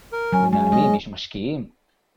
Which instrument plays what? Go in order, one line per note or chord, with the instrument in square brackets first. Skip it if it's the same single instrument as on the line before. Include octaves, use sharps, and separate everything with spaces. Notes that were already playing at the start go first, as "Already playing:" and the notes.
[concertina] A#4
[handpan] F#3 [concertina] C#4
[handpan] G#3 [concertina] C#4
[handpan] G#3 [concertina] D#5